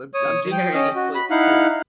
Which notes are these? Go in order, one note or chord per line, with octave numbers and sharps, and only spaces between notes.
C#5 D#6
G5
C#4 D#5
F#4
B5
D#4 E4 F5 F#5 F#6